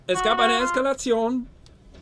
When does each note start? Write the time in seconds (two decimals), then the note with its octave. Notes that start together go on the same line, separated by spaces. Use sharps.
0.14 F#4
0.37 F#4
0.59 F4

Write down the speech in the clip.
Es gab eine Eskalation.